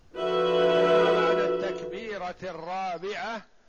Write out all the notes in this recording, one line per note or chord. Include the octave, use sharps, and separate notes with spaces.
D3 F3 F#4 B4 E5